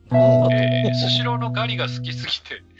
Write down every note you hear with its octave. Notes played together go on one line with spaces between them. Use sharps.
B2 E5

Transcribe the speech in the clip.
なんだと、えー、スシローのガリが好きすぎて、